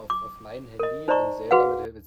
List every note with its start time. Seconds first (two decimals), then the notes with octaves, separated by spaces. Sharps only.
0.10 D6
0.79 A#4 D#5
1.08 D#4 C5 D5 D#5 A#5 C#6
1.51 F#4 G#4 B4 F5 F#5